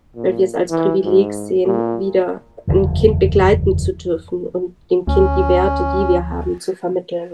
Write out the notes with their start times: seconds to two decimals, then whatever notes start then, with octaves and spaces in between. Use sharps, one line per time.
0.16 A#2
0.70 E3
1.05 G#2
1.66 A#2
2.67 F#1 E2 D3
5.07 D2 C#4